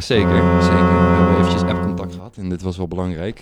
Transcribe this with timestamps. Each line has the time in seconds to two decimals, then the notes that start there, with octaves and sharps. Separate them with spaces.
0.14 F2 F#3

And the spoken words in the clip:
Zeker, zeker. We hebben eventjes app-contact gehad en dit was wel belangrijk.